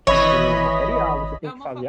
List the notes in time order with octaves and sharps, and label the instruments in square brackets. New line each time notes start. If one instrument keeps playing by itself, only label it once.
[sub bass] G#1 [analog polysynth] E3 D#5 B5 [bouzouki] C#5